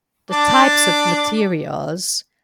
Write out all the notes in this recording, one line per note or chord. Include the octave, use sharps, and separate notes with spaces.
D4 A5 D6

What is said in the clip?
the types of materials